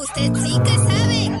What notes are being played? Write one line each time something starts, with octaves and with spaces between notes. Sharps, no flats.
A#1
G#2 B2
G1